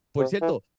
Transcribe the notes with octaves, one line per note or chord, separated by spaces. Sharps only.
C3
E3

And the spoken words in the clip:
Por cierto,